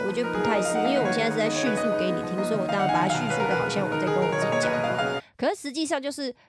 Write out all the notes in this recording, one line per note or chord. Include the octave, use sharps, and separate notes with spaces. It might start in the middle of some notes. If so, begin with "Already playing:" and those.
Already playing: A#3 B4
F3
D#4 A#4
G#4
F3 A#4
F#3 D#5
F5
D#4
F#5
A#3 F5
B4
D#3 C#5
G#3
D#4
B3 D#5
C#5
C#3 B4
G#3 D#5
D#4
B3
F3
A#3 D#5
D#3
D#4 F5
F#5
D#3 G#5
F#3 F#5
F5
B2
C#4 B4
A#4
B2
B4
G#3
D#3
D#4 A#4
D#3 G#4
F#3 A#4
C#5
B2 D#5
A#3 C#5
B4
B2
D#5
F#3 F5
C#3 F5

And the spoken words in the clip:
我觉得不太是，因为我现在是在叙述给你听，所以我当然把它叙述的好像我在跟我自己讲话。可是实际上就是